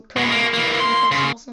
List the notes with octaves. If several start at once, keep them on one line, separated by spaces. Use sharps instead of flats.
B2 G#3
A#3
E3 A#3
C6
C#3